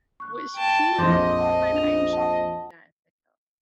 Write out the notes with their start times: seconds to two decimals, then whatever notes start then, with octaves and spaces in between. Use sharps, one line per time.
0.20 C#6 F#6
0.55 G5 A5
0.98 A#1 F2 D#5 C6 D6 G6
1.38 F#5 A5
1.73 D4 F7
2.13 F#5 A5